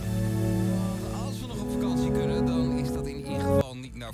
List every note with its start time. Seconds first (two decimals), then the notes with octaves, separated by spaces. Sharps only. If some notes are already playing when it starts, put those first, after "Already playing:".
Already playing: A1 A2 F#3
1.50 C#2 C#3 G#3 B3
3.26 F#1 F#2 C#3 G#3 C#4